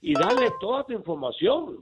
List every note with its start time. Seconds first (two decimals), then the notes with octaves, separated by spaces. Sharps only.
0.15 E5
0.23 F#4
0.30 B4
0.37 C5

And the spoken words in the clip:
y darle toda tu información?